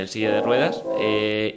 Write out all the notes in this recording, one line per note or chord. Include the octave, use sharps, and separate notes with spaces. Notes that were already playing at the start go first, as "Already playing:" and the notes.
A#2 D#3 G#3 B3 C#4
A1 A2 E4 C5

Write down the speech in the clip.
en silla de ruedas eh,